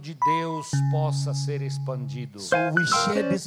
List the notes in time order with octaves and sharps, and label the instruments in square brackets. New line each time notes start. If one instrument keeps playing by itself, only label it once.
[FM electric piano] B5
C#3
[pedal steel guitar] C5 F5 G#5
F#6
A#4 F5 G5 C6 E6
C#4 C5 D5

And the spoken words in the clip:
de Deus possa ser expandido. So we share this